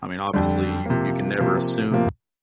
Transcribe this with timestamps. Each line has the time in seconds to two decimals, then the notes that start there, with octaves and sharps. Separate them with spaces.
0.33 F2 D3 G3
0.86 C3 F3 A#3
1.38 C3 F3 A#3
1.91 C3 F3 A#3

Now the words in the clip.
I mean, obviously, you, you can never assume